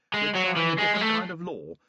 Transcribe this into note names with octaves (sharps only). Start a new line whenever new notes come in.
G#3
F#3
E3
G#3
G#3
A3